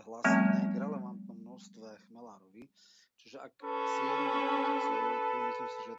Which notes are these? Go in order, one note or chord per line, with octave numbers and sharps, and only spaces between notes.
F3 G3 A3 B3 C4
C#4 A4 B4